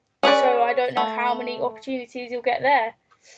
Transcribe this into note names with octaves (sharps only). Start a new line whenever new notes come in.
C#4 G#4 B4 D5
A3